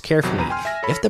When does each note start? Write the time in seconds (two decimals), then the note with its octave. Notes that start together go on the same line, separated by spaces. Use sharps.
0.23 B1 F2 C3 D#3 F#3
0.37 A#1 E2 A#5 B5 D#7
0.50 G5 G#5 C6 F6
0.65 E5 G#5 A#6
0.83 A4 C#5 B5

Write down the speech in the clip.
carefully. If the